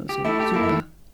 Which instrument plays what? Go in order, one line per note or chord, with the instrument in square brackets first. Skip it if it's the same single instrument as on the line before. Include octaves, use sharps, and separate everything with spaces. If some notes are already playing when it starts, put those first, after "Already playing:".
[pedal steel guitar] G4
[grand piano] A3 [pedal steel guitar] E4
[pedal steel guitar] G4
[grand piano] A#3 [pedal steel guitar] E4
[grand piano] A3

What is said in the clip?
und so. Super,